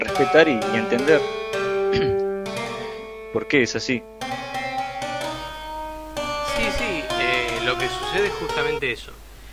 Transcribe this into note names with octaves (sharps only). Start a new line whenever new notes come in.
G3
F#3
G3
G#3
A3
G3
A3
A#3
A3
C4
C#4
C4
C#4
D4
E4
D#4
D4
C#4
D4
C#4
D#4
F4
E4
E4
F4
F#4
G#4
A#4
A4
A#4